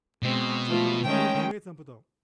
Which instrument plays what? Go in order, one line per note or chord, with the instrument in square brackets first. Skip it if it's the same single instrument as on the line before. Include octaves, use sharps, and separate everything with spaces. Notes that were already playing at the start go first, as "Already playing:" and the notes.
[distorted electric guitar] B2 [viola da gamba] G#3 C4
[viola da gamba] F3 A3 F4
[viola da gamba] D#3 G#3 A3 [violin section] C#4 G5